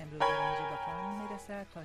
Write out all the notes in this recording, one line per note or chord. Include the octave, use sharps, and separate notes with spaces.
A#4 C#5 G5 G#5 B5 G#6